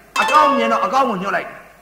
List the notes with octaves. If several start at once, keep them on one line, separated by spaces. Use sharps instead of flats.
C5
A5
C5
C#5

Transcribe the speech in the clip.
အကောက်မြင်တော့အကောက်ကိုညှို့လိုက်တယ်